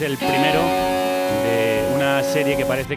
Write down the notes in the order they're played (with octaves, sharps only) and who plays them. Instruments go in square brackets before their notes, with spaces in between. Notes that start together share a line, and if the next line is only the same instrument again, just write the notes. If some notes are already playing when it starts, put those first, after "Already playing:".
[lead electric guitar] C#4 F#4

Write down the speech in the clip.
el primero de una serie que parece